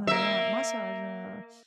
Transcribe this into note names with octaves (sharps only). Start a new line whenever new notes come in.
A#3 E5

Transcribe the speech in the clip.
nav. Jā, masāža.